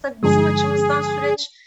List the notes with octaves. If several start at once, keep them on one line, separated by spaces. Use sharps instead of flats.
G2 D3 F3 G#3 G#4